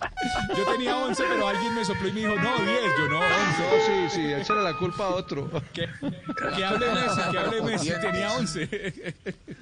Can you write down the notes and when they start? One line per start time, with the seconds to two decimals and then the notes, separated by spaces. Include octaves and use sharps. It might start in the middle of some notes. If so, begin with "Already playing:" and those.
0.17 F#5
0.53 C5
0.86 D4
1.17 C5
1.52 A#4
2.24 D#5
2.36 C#4
2.52 A#4
2.66 C#5
2.83 C5
2.96 B4
3.09 C#6
3.20 G#4
3.38 D4
3.71 A4
4.50 D#6
6.27 E6
7.94 E5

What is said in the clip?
Yo tenía 11, pero alguien me sopló y me dijo, no, 10. Yo no, 11. No, sí, sí, échale la culpa a otro. Que, que hable Messi, que hable Messi, tenía 11.